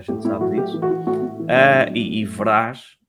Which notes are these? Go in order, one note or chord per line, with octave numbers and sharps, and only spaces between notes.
A2 G4
A2 E4
F#3 F#4
A2 G4
E3
F#4
E3
A2 F#4
A2
E3
A2 D4
F#3
F#3
A2
A2
F#3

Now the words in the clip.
gente sabe disso. Ah, e, e verás,